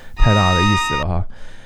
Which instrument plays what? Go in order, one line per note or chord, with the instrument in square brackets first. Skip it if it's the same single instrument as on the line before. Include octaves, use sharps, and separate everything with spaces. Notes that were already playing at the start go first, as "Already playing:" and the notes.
[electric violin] A#5 D#6